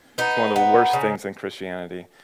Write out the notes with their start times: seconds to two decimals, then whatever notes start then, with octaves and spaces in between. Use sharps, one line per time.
0.18 B3 D#4
0.56 B3
0.93 C#3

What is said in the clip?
It's one of the worst things in Christianity